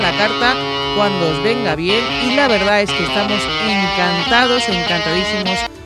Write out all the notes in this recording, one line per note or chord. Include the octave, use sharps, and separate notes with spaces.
C3
C#3
C3
C#3
G#3
G#3
C#3
C3
C3
D#3
G3
C#4
C4
C4
A#3
A#3
G#3
A#3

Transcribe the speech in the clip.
la carta cuando os venga bien y la verdad es que estamos encantados, encantadísimos